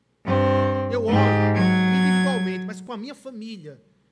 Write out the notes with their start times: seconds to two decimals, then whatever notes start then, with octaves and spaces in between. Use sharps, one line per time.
0.24 G2 C4
1.07 G#2 G4
1.54 F#3 G#6